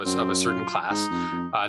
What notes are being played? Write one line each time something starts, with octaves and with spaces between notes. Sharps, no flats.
F#2 C4
F4
G#2 D#4
F2
F2